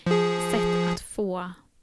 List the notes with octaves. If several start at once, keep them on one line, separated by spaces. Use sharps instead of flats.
F3 G#4